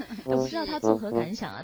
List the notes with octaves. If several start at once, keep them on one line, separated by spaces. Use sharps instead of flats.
C3
A2
A#2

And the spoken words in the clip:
我不知道他作何感想啊？